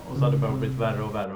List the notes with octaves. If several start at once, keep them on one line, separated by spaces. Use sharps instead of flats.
C#3
C3